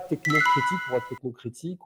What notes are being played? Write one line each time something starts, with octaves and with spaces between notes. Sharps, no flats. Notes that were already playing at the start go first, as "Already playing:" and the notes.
B6
E6
C7
F#6
B5